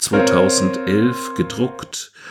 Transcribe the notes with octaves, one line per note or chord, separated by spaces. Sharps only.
C4 F4 A#4 C5 C#5